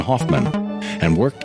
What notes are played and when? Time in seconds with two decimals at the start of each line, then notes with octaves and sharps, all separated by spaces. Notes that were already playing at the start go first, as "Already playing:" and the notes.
0.20 E3
0.29 F4
0.37 G#3
0.45 D#3
0.54 G#3